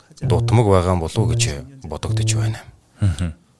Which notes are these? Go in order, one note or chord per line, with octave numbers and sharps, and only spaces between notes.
C3
A#2
A#2
A2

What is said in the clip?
дутмаг байгаа болов уу гэж бодогдож байна.